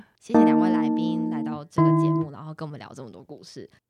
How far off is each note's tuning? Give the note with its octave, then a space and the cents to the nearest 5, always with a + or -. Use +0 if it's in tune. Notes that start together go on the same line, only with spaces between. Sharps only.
A#3 -5 D#4 +0 A5 +0
D#3 +0 E4 +0 C6 -45